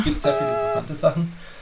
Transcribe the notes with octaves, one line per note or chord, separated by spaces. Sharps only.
G#4 E5